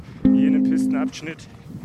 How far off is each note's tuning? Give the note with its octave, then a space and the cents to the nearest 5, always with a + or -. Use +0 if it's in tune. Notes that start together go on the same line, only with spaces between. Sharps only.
G#3 +0 C4 +0